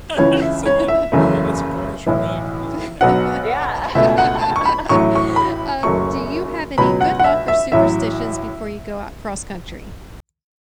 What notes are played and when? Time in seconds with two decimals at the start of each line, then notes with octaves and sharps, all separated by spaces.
0.18 C#2 C#3 E3 C#5
0.42 E5
0.66 C#5
0.88 E5
1.12 F#1 E2 C#3 F#3 A3
2.06 B1 A2 E3
3.01 B1 B2 F#3 F#5
3.95 C#2 B2 A3 E5
4.18 F#5
4.42 A5
4.56 C#6
4.65 B5
4.89 A1 A2 F#3 A3 C#6
5.15 C#6
5.36 B5
5.83 F#1 F#2 F#3 A3 C#6
6.78 C#2 B2 F#3 B5
7.01 F#5
7.20 F#5
7.24 E5
7.48 E5
7.72 A1 A2 F#3 E5